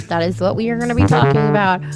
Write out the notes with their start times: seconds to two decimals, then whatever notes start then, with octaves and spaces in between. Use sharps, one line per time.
0.98 G2
1.10 D#3
1.22 C#3
1.34 D3